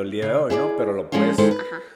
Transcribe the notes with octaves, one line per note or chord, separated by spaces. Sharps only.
C#3
E4 G#4 B4 D5
F3 G3 G#3 C#4 D4 F4
D#3 G#3 E4 A4 C5
B4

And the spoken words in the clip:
el día de hoy, ¿no? Pero lo puedes, Ajá.